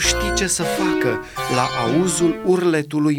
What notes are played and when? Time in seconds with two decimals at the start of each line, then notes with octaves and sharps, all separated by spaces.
0.02 A#1 A#2 F4 C5 F#6
0.60 G#3 B4 C#5 F5
0.77 D#4 F#4
1.35 C3 F#5 G5 C6 D6 A6
1.86 F3 D4
2.19 A3